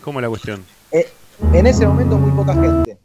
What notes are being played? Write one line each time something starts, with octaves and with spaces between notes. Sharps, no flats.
D#2 G#3
F2 C#3
C#3
D#2 E4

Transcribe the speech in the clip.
¿Cómo es la cuestión? Eh, en ese momento muy poca gente.